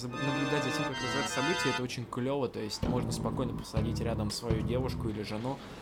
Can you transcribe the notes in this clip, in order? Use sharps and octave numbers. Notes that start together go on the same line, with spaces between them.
D#3 D4 C5 A5 D#6
A2 B3 E5 A#5 C6 G6
B4 F5 A5 D#6 G6
D#1 A1
C#2 G#2 E3
B1 E2 A#2 D3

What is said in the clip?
наблюдать за тем, как развивается событие, это очень клево. То есть можно спокойно посадить рядом свою девушку или жену,